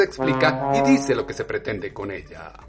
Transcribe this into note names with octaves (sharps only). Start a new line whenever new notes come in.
C3
C#3